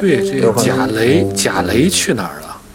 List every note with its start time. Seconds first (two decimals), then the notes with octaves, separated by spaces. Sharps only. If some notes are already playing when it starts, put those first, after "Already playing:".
0.09 G3
0.57 C3
1.05 G2
1.54 F2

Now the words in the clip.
对，这个贾雷，贾雷去哪儿了？